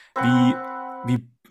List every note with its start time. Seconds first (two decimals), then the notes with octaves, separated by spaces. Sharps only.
0.16 C4 B4 F#5